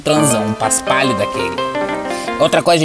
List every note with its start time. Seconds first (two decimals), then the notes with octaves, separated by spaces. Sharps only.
0.09 D#5
0.16 A2 D5
0.30 D#5
0.40 A3
0.64 C4
0.87 G3 D#5
1.04 C5
1.10 C4
1.22 C5
1.34 C3 A#4
1.58 C3 C5
1.75 D4
1.81 G3
1.89 D4
1.93 D#4
2.05 C4
2.10 F4
2.27 A#3 F4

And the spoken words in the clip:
transão, um paspalho daquele? Outra coisa,